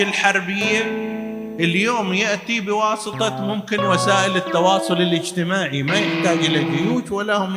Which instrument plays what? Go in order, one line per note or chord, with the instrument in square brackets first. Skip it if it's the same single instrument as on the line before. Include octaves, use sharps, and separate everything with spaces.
[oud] E2 A3
[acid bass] C3
[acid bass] B2 [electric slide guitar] C#5
[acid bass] E4
[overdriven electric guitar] E3 D#4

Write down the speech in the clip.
الحربية اليوم يأتي بواسطة ممكن وسائل التواصل الاجتماعي ما يحتاج إلى جيوش ولا هم